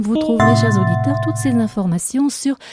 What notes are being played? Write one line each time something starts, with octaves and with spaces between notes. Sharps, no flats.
D#4
A2 C3 E5 F#5 C6 A6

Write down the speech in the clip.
Vous trouverez, chers auditeurs, toutes ces informations sur